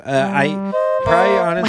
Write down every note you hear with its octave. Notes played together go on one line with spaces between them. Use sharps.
G3
C5 D#5
A#3 E5